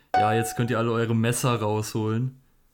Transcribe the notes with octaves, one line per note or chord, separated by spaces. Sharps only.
F#5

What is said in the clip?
ja, jetzt könnt ihr alle eure Messer rausholen.